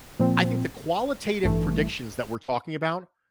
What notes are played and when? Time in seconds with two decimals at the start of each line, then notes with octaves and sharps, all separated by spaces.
0.20 A#2 F3 C4
1.44 A1 G2 E3 A3